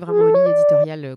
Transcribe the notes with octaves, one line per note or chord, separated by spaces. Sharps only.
G#4
A4
C#5
D5